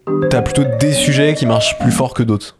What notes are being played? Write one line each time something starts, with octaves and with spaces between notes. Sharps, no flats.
D#3 G3 B3 D4 G4
C5
F#5
C5
C#5
D5
C#5
F#3 B3 D4 C#5
D5
D#5
D5
D5
E5
D#5
E5
E3 G3 A#3 C#4 F5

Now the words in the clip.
t'as plutôt des sujets qui marchent plus fort que d'autres?